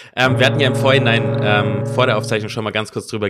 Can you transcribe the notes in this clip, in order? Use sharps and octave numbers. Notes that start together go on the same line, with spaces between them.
A#2 C#3